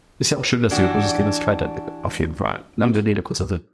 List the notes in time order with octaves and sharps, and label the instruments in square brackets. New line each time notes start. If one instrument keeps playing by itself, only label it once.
[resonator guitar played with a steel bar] E3 D4 F#4 G4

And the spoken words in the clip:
Ist ja auch schön, dass die Ökosysteme sich weiterentwickeln. Auf jeden Fall. Lange Rede, kurzer Sinn.